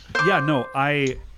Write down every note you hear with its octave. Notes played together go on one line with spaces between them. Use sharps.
C5 D6